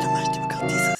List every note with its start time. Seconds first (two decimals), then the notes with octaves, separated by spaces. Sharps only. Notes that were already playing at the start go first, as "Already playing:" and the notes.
Already playing: C3 D#3 F#3 A5
0.59 C3 D#3 F#3 F5